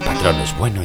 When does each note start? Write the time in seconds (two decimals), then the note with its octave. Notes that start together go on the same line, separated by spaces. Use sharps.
0.01 F#3
0.08 C3
0.14 G3
0.21 D#3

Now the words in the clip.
patronus bueno